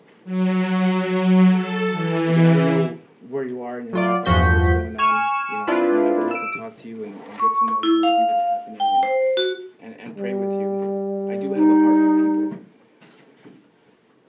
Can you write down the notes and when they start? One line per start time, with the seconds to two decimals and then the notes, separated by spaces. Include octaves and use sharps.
0.24 F#3
1.50 A4
1.91 E3
3.93 F#3 F4 D5
4.25 E2 G2 F3 F#4 G6 B6
4.98 G#5 C#6 F6 E7
5.67 C4 D4 E4 F4 B4
6.31 E6 D7
7.40 C#6
7.83 E4
8.03 F5
8.80 G5
9.03 C5
9.37 F#4
10.18 G3
11.56 D#4